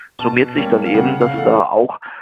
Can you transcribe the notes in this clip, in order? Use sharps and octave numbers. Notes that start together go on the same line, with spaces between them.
B2 A5
G3 A#3 C#4
F5
C#3 F#5
F5
E3 A3 F#5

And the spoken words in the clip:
summiert sich dann eben, dass da auch